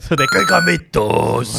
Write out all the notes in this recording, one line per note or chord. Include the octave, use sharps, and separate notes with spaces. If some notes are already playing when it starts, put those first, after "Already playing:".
E6
F6
E6
F#6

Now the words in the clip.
sa teed kõige mitus.